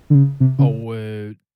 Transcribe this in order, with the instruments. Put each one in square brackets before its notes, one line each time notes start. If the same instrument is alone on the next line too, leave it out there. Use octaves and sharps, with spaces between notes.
[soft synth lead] D3
C#3
C3
C#3